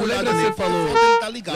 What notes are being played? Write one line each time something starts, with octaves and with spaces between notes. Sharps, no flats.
A4
A4
A#4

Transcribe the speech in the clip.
lembra olhada que nele. você falou. Falta ele tá ligado.